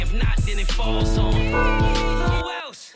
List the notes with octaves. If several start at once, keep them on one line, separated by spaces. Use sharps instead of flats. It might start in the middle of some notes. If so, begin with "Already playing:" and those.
A2
D4 B4 C5
F4